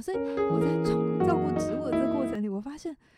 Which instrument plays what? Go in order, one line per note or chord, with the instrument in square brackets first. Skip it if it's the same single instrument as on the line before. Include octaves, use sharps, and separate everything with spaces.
[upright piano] C#4 [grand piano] A#4
[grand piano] G#4
[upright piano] E3
[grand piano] A#4
[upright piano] A#3 [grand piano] G#4
[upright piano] F#2 [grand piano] F#4
[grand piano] D#4 [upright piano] F#4
[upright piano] A#3 [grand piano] E4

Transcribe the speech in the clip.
所以我在照顾照顾植物的这个过程里，我发现，